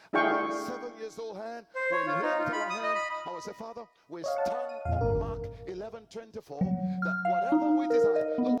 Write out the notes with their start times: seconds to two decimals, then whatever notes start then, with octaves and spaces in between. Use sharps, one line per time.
0.13 D4 E4 G#4 F5 G5 C#6
1.75 C5
1.92 C#5
2.06 F4
2.23 D#4
2.38 F4
2.52 B5
2.70 D#6
2.83 D#5
2.95 B5
4.24 C#5 D#5 F5
4.36 F#5 A5
4.69 D#7
4.85 F2 A#2 F5
5.01 G#1 D4 A#4
6.61 F#3
7.02 F6
7.25 F5
7.52 D#4
7.90 A#4
8.16 D#5
8.38 B3